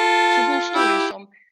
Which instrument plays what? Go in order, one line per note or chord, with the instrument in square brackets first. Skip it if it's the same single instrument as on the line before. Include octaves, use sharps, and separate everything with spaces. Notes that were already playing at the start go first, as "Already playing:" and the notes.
Already playing: [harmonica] F4 A4
E4 G4